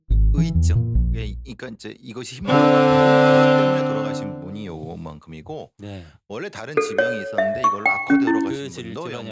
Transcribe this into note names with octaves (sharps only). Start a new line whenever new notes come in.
G#1
E3
E2
A#2
A#1
D3 C4 D4
A4
C#5
E5
C#6
G5
C#4
E4